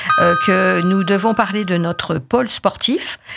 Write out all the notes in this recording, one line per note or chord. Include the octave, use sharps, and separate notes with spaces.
D#6 G6